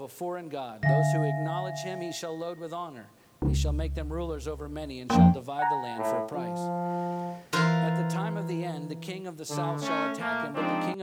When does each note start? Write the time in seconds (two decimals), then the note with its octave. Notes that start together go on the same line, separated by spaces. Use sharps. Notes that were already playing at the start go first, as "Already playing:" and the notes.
0.83 D3 E5 F5 G#5 A#6
3.42 C#2
5.10 F2 A#3 D4 G5
5.59 F#5 G#5 A#5
5.97 A2
6.34 F3 F4
7.53 E3 F4 A#4 C5
9.49 D3
9.81 A3 C#4
10.19 A#2 A3 A#3
10.55 F3 G#3 C4 D4 D#4